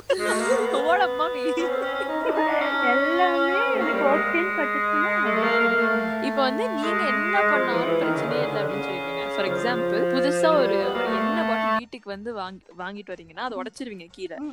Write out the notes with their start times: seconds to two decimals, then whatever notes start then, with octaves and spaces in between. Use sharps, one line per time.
0.19 G#3
0.28 A3
0.40 A#3
0.50 B3
1.59 C#4
1.68 C4
1.82 C#4
1.95 C#4
2.08 D#4
2.22 E4
2.30 D4
2.34 D#4
2.48 D4
2.61 C#4
3.54 C#4
3.67 C4
3.74 A3
3.80 A#3
3.93 G3
4.07 G#3
5.25 A3
5.35 A3
5.43 A#3
5.60 A#3
5.78 A3
6.83 G#3
7.36 G#3
7.54 F3
7.71 E3
7.89 E3
8.02 D#3
8.15 C#3
8.29 D3
8.42 C#3
8.55 D3
8.68 C#3
9.47 F3
10.53 G3
10.82 B3
10.94 A#3
11.06 A3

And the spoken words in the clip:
மாமி எல்லாமே எனக்கு ஓகேன்னு பட்டுச்சுன்னா நான் கண்டிப்பா நான் இப்ப வந்து நீங்க என்ன பண்ணாலும் பிரச்சனையே இல்ல அப்படின்னு சொல்லிடுவீங்க. ஃபார் எக்ஸாம்பிள் புதுசா ஒரு ஒரு எண்ணெய் பாட்டில் வீட்டுக்கு வந்து வாங்கி வாங்கிட்டு வரீங்கன்னா அதை உடைச்சிருவீங்க கீழே.